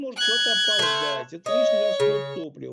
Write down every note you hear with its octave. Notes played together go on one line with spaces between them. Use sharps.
F#6 G#6
A3 C5
C#5 D#5
C#3